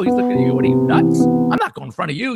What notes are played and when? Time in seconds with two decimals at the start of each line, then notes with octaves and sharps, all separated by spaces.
0.06 B3
0.35 C3
0.63 C3
0.92 E3
1.20 B3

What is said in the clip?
He's looking at you. What are you, nuts? I'm not going in front of you.